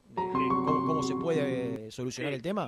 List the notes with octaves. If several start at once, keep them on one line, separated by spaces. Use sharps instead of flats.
F#3 A#5
C3 C6
F#3 C#6
C3 C6
C3
F#3
F#3
C3
C3